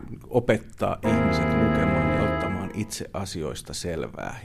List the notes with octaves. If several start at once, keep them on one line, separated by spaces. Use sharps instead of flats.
D#2 A#3 C4 E4 G#4